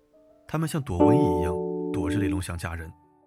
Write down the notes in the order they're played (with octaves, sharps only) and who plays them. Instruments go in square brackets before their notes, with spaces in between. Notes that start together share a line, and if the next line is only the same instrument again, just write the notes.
[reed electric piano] F3 F#4 A4 [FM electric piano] D4